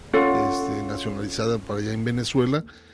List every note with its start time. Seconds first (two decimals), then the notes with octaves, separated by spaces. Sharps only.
0.13 C#4 F4 A4 F#5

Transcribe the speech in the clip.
este, nacionalizada para allá en Venezuela,